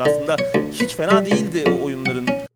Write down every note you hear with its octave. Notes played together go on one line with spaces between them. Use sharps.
D3
C#5
D2
B4
G3
C#2
F2
F#5
C#4